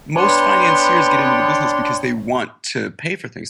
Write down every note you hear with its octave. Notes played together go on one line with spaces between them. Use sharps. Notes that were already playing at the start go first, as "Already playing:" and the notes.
B3 D4 B4 C#5 G5 C6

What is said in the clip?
most financiers get into the business because they want to pay for things.